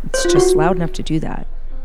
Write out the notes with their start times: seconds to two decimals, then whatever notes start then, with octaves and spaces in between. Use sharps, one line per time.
0.14 C5
0.25 F4
0.36 F#4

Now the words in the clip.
It's just loud enough to do that.